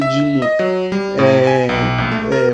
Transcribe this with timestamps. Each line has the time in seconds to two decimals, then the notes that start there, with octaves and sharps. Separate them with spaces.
0.01 E5
0.42 D#5
0.59 F#3
0.92 G3
1.19 A2
1.47 G#5
1.69 B1
1.98 A#1
2.12 A3
2.32 A#4